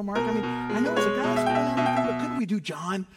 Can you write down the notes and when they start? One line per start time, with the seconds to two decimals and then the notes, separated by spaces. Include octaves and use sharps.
0.15 B2 A#4
0.43 B2
0.70 G#3
0.86 B4
0.96 G#3 C#5
1.24 B2
1.36 E5
1.46 B2 G5
1.55 E5
1.77 B2 E5
1.86 G5
1.96 E5
2.04 B2